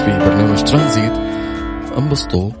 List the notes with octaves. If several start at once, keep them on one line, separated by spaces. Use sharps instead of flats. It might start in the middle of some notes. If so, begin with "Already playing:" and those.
Already playing: G2 D3 C4
G2 D4
A3
G2 E4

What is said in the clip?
في برنامج ترانزيت. انبسطوا